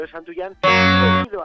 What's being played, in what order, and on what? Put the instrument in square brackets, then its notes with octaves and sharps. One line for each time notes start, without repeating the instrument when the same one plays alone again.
[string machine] F#2 [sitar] F#3 A#3